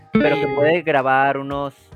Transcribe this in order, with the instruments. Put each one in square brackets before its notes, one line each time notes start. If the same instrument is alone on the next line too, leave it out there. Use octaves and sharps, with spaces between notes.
[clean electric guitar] A3
D4
G#4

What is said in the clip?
pero que puede grabar unos